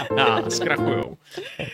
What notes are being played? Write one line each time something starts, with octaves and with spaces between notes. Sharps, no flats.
A2 A4 C5
F3 A#3
A2 F4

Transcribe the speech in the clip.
A zkrachujou.